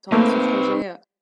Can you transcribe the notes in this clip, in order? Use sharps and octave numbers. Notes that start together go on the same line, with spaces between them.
A3 A#3 C4 D#4 B4